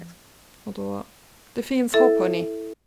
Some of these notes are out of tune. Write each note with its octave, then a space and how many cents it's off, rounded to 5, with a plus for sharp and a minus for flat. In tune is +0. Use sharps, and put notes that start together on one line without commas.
E4 +0 A4 +0 E5 +0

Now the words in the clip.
Liksom. Och då... Det finns hopp hörni.